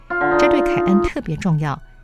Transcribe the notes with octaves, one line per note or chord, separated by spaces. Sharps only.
F4
D3
D#4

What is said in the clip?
这对凯恩特别重要，